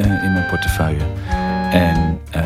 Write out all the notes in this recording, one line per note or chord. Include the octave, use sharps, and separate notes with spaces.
G2 G5
F#3 G#5